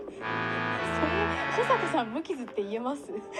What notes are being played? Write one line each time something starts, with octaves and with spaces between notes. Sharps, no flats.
A2 E3 B3
E2 E3 A3 F#4 B4
E4 A4
C#3 A3 C#4
F#4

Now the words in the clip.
それ保坂さん無傷って言えます？